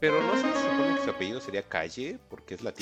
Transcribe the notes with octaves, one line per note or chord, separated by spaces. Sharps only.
C5
A#3
C4
D#4
C#4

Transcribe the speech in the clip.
Pero no se supone que su apellido sería Calle, porque es latina.